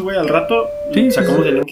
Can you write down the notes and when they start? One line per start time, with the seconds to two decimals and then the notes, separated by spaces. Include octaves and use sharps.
0.24 D5
0.97 C5
1.10 B4
1.21 G#4
1.34 G4